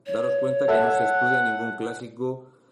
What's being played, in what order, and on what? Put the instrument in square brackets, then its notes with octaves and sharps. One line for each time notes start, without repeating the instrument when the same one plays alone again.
[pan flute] C#5
[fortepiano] A4 E5 [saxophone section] F#5